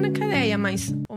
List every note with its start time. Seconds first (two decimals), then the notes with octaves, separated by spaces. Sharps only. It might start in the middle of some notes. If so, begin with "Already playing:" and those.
Already playing: D3 G#3 C#4 F#4 B4
0.34 A2 F#3 C#4
0.88 C#3 G#3 D4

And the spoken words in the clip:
na cadeia, mas o